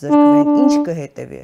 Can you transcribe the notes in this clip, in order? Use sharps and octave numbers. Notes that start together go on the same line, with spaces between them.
D4
D4